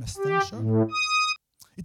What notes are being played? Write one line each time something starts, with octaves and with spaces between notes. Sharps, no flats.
G4
A2
D#6